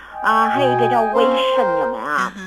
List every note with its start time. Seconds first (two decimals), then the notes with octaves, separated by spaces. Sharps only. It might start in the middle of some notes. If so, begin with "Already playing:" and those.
0.13 D#5 G5 G#5
0.54 B2
1.14 A#3 C4 C#4 C5
1.52 A#4 G5